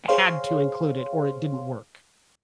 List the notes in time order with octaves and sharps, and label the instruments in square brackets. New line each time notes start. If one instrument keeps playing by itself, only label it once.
[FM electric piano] G#4 C5 C#5 F5 C6